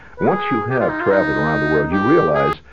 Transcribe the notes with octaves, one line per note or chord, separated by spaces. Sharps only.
B4
G#4
G4
F4
D#4
F4
D#4
G4
G#4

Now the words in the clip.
once you have traveled around the world, you realize